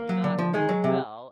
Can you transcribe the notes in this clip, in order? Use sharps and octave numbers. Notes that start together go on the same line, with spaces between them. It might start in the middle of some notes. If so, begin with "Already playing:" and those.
Already playing: A#3 A#4
F#3
D3
F3
D#3 G#3 G#4
F#3
C3